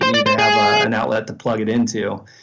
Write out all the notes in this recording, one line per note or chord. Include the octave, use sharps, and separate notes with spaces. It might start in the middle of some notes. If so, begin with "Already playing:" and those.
C5
D5
C5
G#4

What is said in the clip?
You need to have a, an outlet to plug it into